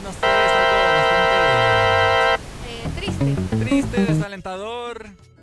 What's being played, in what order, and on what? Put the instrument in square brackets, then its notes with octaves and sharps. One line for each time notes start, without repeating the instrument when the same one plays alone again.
[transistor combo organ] A#4 C5 E5 G5 B5
[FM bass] D#1
F#1
C#3
F#2
A2
C#4
A1
G3
D#3